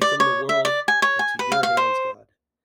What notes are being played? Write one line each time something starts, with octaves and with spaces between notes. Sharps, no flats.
D5
C#5
E5
D5
G#5
C#5
G#5
B4
F5
F5
C5